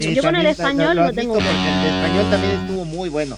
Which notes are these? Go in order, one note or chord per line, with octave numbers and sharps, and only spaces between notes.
F#2